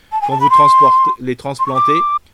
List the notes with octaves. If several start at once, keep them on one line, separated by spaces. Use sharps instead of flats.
A5
G#5
A5
B5
C6
C6
C#6
D6